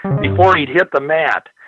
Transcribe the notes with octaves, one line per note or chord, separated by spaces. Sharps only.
G3
C#3
G#3
G2